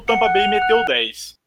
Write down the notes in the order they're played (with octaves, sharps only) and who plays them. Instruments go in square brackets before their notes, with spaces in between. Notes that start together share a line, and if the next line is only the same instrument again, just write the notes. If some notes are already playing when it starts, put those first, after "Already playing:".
[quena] F#5 [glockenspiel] C#7
[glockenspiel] F#6
F7
F#6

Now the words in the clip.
Tampa Bay meteu 10.